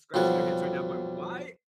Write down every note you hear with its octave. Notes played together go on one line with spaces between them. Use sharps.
B1 F2 G3 F#4